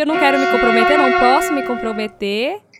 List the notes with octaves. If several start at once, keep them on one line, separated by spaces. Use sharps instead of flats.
F#4 F5